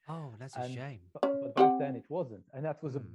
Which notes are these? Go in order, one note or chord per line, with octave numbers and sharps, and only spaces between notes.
C#4
C4 G4 F#5